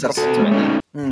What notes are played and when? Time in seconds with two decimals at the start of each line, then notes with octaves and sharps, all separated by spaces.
0.17 F#4 A4
0.37 G#3 A3 C4
0.51 A3 C#4 D#4 C#5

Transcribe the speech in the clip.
profit بعدين مم.